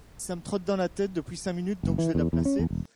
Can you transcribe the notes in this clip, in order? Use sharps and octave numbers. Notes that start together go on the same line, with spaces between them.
F#1
E3
E2
E2
C#4
E2
E1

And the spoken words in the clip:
Ça me trotte dans la tête depuis cinq minutes, donc je vais la placer